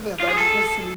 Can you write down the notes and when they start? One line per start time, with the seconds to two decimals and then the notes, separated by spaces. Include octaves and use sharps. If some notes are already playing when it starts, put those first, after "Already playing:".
0.20 F4
0.29 G#4
0.38 A4